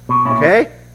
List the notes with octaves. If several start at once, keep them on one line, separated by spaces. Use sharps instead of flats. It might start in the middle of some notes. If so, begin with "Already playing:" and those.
B2
A#2 C#4 E4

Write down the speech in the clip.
Okay?